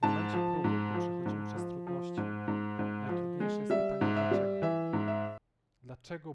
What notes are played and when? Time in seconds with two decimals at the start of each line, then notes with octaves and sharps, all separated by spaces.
0.03 G#2 A5
0.33 F3
0.64 G#2
0.94 F3
1.26 G#2
1.55 F3
1.87 F3
2.17 G#2
2.48 G#2
2.79 G#2
3.09 F3
3.40 G#3
3.70 G3 E5
4.01 G#2
4.16 E5
4.31 G3
4.62 E3 E5
4.93 G#2
5.08 E5